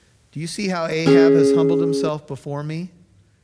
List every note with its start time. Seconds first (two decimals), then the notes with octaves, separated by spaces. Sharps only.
1.06 C#4 G#4